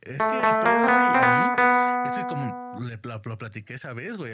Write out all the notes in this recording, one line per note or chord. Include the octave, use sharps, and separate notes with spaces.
A3
A3
A#3
C4
B3
C4
B3
B3